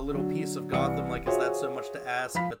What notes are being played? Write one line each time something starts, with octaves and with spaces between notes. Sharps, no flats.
D3 F#3
C2 E3 D5 C#7
F4 F#4 G#4 C5 C#5 E5
F3 F5 B5 B6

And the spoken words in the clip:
little piece of Gotham. Like, is that so much to ask? But